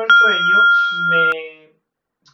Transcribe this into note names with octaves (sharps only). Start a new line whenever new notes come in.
F6